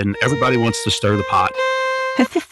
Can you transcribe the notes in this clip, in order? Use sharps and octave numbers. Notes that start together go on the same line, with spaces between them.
A#4
C5
C5